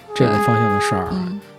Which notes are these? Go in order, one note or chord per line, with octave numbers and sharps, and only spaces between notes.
G#4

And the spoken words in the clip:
这个方向的事儿，嗯